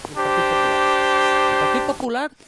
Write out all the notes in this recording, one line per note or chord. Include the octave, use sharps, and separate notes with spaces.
D4 G4 C5